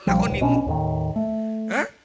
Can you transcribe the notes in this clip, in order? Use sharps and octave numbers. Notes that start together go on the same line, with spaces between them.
B1 F3 G3
D#1 C#2
A#1 B2 C#4 D4
D#2 A2 D#3
A3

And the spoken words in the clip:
la honeymoon. ¿Eh?